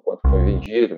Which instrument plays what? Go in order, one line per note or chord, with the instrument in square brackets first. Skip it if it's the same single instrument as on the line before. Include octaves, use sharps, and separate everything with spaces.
[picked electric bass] C2